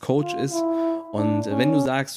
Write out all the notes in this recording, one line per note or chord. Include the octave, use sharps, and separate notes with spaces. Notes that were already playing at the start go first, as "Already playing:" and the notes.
F4
E4
D4
C#4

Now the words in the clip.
Coach ist. Und äh, wenn du sagst,